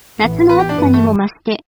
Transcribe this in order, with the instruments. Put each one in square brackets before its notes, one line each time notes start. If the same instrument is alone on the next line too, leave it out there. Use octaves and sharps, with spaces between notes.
[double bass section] A1 A2 E3 B3
[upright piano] B4
G4
D4
[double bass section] G1 G2 E3 G3 [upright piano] B3
[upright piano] A3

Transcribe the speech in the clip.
夏の暑さにも増して、